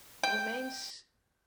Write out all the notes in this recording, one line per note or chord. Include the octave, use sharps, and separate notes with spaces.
G5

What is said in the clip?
Roemeens